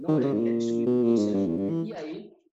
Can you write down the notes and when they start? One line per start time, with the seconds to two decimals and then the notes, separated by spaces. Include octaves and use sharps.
0.08 D#3
0.18 B2
0.23 C#3
0.33 G#2
0.39 A#2
0.86 B2
1.03 A#2
1.18 G#2
1.34 G2
1.46 E2
1.57 G2
1.70 E3